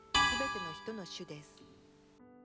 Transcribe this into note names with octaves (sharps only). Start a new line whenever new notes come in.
G#5 B5 D6